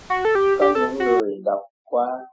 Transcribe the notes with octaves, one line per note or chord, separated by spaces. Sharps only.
F#4
A4
G4
G4
A4
F#4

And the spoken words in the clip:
có những người đọc qua